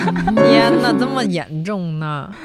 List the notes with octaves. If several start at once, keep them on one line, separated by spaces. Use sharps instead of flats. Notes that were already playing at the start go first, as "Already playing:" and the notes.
Already playing: C3
D3 F#3 A3 C#4 C#5